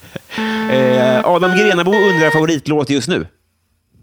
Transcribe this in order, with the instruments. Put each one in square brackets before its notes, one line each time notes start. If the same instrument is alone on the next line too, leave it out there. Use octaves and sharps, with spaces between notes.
[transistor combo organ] A3
F#4
A#4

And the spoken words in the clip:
eh, Adam Grenabo undrar favoritlåt just nu.